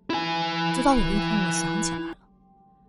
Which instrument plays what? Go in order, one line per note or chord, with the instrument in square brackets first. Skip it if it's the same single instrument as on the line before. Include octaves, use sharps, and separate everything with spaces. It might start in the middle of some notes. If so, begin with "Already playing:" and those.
[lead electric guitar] E4 G#5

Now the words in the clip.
直到有一天，我想起来了。